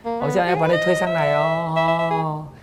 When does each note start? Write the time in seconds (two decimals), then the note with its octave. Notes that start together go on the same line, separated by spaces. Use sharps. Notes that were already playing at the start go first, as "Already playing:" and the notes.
0.05 A#3
0.21 B3
0.47 F#4
0.55 G#4
0.64 B4
0.73 D#5
1.07 E5
1.76 E5
1.88 E5
1.99 E5
2.10 G#4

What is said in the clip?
我现在要把你推上来哦，